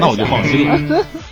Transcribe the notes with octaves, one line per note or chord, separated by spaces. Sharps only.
B2
A2
D3